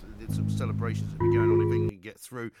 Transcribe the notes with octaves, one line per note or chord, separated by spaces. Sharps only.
G#2 D#3 G#3 C4
G#2 D#3 G#3 C4 F4
F4
G#4